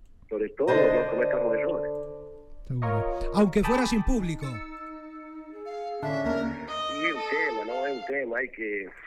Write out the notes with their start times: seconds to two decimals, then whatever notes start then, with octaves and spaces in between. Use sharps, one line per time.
0.68 D3 D4 C5 D#5
2.82 F4 A#4 C#5 D#5
3.63 G#4 G5 A5 B5 D6 D#6
4.04 D#4
4.41 E6 A6 C#7
5.52 G#4
5.66 F5
6.03 A2 D3 C#4 D4 E5
6.24 D#2 A#3 D4 A#4
6.68 D#5
7.17 A4
7.69 F5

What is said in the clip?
sobre todo no cometamos errores. Seguro. Aunque fuera sin público. Y es un tema, ¿no? Es un tema, hay que,